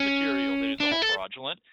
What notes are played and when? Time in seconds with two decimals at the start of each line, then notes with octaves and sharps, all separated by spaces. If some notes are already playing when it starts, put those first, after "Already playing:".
Already playing: C#4
0.80 D4
0.91 E4
1.02 A4